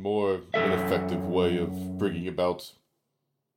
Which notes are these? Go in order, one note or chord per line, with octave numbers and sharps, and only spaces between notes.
F#2 G#3 A4 E5